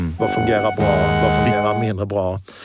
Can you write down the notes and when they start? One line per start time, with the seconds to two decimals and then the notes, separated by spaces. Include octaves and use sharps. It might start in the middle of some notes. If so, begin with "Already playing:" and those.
0.19 G1 F#5
0.79 D#2 G#3 F#5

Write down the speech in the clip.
Vad fungerar bra? Vad fungerar mindre bra?